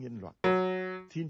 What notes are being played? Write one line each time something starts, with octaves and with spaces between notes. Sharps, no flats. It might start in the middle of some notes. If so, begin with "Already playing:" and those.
F#3